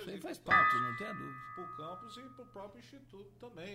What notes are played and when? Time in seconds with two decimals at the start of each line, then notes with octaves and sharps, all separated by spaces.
0.51 D6 D#6 G#6 A6 B6